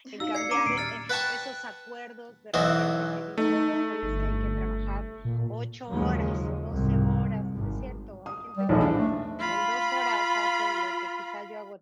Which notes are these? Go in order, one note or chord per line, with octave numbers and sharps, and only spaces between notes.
D#4 F#4 F5 E6
D5 G#6 C7 C#7
C#4 D4 A#5 D6 D#7
D#1 C7 D7
F6 A6
B4 F#5 G5 A5 C#6
B1 E2 E3 F#4 C5 D#5
A3 D#4
G1
A#2
D#2 C#3 F3 F#3 G#3
C2 F2 G#2
G#1
D#6
G3
B1 E2 A2 F3
D4
A3
F4 B5